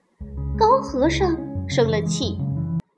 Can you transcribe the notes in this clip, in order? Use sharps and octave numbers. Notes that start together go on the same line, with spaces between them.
C#2
C#3
G#3
C#4
C#2
C#3
G#3
C#4
F#2
C#3
E3
G#3
F#2
C#3
E3